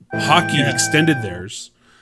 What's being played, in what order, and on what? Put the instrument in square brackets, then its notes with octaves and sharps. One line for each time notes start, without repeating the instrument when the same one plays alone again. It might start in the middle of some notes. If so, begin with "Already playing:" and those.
[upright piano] A2 E3 G#3 [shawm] G5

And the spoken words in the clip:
hockey Yeah. extended theirs.